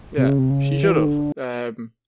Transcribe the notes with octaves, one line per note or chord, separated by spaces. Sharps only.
C3
C#3
C3
C#3
E3
D#3
D3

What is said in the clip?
Yeah, she should have. Um,